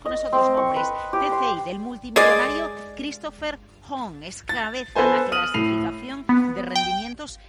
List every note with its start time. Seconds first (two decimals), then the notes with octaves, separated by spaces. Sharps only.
0.05 D#5
0.33 C4
0.57 C#6
0.76 B4
1.13 G4
1.32 C6
2.16 G#3 G#4 D5
4.49 A6
4.95 B3 A4 B4 C5 G#5
5.32 D#6 F6 D#7 F7 F#7
5.54 A2 C7 F7
6.29 B3
6.76 G5